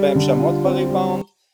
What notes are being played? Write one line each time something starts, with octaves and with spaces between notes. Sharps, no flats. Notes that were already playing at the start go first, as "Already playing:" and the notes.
Already playing: G3
D3
F4
C4
G3